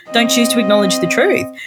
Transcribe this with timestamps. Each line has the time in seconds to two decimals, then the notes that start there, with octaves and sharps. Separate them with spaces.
0.10 C4 D#5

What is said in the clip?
don't choose to acknowledge the truth.